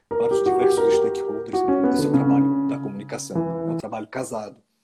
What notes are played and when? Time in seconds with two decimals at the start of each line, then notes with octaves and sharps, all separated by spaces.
0.11 A#4
0.31 G4
0.46 F#4
0.61 G4
0.77 A#4
0.92 G4
1.53 F#4
1.68 C#4
1.84 B3
1.99 D3
2.14 C#3
3.35 E3